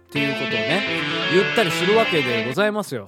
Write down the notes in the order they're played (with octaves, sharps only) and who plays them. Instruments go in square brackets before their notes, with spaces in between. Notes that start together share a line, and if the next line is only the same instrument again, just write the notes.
[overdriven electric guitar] A3
A3
C4
E3
D3
E3
F#3
D3
E3
E3
F#3
D4
C4
C4
A3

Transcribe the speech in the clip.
っていうことをね、言ったりするわけでございますよ。